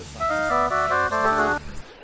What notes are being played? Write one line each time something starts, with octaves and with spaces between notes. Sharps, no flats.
E5
D#4 D#5 F5
B3 D5 E5
F#4 D5 E5
F#4 C5 D5
A3 C5 D5
G4 A4
D4
F#4 G#4